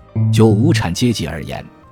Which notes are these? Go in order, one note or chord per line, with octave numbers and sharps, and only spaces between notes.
A2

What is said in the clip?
就无产阶级而言，